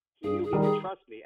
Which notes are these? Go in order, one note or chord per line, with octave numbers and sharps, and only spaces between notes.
G2 G#4
G#4
D#3 G3
G#4